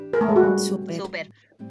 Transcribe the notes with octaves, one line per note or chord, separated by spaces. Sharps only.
A#4
A3
G#3
F#4
G3